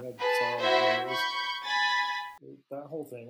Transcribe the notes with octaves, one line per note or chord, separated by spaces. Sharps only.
G#4 B4 A5
E4 F#4 C5 E5
B5 C#6 G6
G#5 B5 A6